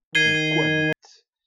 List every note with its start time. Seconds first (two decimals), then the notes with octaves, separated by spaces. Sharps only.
0.15 D#3 G#6 C7 D#7 G7